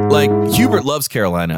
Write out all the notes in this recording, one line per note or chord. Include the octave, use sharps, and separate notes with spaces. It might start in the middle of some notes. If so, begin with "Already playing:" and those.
Already playing: G#2
G#3
E4
G#2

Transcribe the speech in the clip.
Like Hubert loves Carolina.